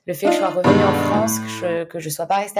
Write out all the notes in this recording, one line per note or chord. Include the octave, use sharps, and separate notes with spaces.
D4 D#4 F4
G2 B2 D3 D#3 G3 G#3
A2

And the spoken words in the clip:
Le fait que je sois revenue en France, que je que je sois pas restée